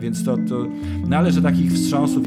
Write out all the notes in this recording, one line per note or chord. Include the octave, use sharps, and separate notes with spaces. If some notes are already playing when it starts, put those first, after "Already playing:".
Already playing: D3 F3 A3
A3
D4
D4
F2
F3
C4
A2
D#4
C4